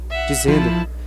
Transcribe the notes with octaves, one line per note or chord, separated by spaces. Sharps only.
E5 F#5
F3 E4 A5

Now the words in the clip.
dizendo: